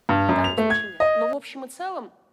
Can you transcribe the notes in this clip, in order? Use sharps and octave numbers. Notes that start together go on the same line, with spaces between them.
G2
F#2
F7
A3
G#6
D#5